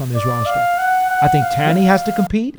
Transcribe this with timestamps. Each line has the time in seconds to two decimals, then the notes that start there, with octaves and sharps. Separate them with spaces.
0.15 D5
0.46 F5
0.78 F#5
1.10 F#5
1.42 F5
1.75 F5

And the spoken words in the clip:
on this roster. I think Tanney has to compete.